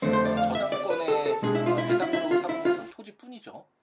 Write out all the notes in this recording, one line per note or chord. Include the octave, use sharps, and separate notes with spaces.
F2 D3 A3 C4
C5
D5
F5
E5
D5
B4
A4
A4
B2 G#3 D4 G#4
E4
F4
E4
F4
E4
E4
F4
E4
F4